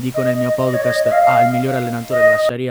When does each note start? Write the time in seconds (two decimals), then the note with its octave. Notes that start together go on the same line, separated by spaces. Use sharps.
0.15 D#5
0.38 D#5
0.64 D#5
0.74 C#5
0.84 D#5
1.04 D#5
1.12 F5
2.11 D#5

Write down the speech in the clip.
dico nel mio podcast, ha il migliore allenatore della Serie